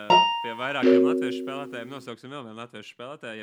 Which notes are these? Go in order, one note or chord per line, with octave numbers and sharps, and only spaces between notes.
A#5
C4 F#4 A#4 C#5